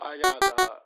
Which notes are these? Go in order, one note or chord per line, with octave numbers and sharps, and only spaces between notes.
F#4
G4
F#4